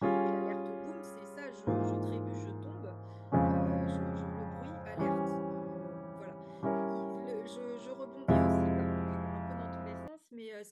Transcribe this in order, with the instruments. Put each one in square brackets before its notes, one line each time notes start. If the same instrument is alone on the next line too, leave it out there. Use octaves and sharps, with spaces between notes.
[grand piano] G3 C#4 F4 G#4
G#2 E3 A#3 F4
F2 C#3 F3 G#3 C#4
E3 G3 C#4
G3 C#4 E4 A#4 C#5
F2 C3 F3 G#3 E4